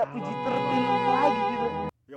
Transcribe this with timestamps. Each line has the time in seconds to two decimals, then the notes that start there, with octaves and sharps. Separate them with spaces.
0.23 B2 F#3 B3 G#4 B4
1.54 E2 D#3 G#3 B3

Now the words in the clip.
calon- puji tertil lagi gitu. ya